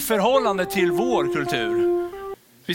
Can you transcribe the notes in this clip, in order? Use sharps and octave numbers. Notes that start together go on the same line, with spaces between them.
D5
A4
G4
F4
F4
F4
G4